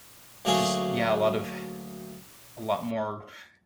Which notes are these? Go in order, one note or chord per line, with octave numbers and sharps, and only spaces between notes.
D2 F#3 A3 A#3 C#4 G#4